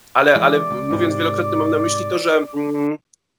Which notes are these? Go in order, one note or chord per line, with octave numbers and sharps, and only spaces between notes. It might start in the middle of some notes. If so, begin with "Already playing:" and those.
E3 G#3 D5 D6
C#2
G#2 C3